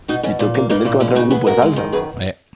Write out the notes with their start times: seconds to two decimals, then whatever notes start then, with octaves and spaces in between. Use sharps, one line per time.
0.08 B2 D#4 F#4
0.23 B2 C#4
0.39 A#2 B3
0.54 A#3
0.70 A#3 B3 D#4
0.85 A#2 C#4 E4
1.00 G#3 C#4 E4
1.15 C#3 D#4 F#4
1.30 B3 E4 G#4
1.47 F#2 F#4 A#4
1.62 G#3
1.76 D#3
1.92 F#2 G#4 B4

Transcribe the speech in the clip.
yo tengo que entender que va a entrar a un grupo de salsa. Eh,